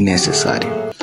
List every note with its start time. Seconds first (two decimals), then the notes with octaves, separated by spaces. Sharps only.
0.09 F#4
0.17 G4
0.24 A2 G#4
0.44 F#3 A#3
0.63 A2